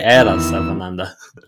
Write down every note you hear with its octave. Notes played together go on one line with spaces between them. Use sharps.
E2 D#3 B3 E4 E6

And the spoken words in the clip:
Äras aufeinander.